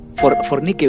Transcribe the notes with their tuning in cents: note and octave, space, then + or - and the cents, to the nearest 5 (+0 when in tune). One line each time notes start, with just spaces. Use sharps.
F5 +10